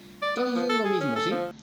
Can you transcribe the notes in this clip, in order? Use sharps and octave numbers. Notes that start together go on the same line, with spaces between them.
D5
B3
F3
A4
G#4
C#4
A4
F3